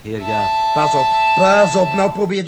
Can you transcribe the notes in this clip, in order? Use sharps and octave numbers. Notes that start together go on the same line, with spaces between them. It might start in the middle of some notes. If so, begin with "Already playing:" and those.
E5 A5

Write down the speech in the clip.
heer Jaap. Pas op, pas op, nou probeert